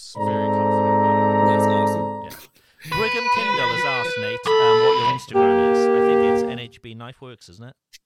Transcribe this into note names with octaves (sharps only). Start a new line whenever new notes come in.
G#2 C4 A4 C5 D5 A#5
B4
C2 A4 B5
A#3 G4